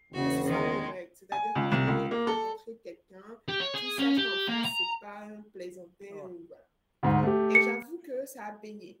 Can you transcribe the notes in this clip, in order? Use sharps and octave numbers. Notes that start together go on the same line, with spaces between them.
F#1 E2 C#3 F#4
D#3 G#3
G#5
C#2
C2
C#2
A#3
A4
G4
C#5
G#4
C#4
G4
A#3
A#5
D2 G#2
A3 G4
C#7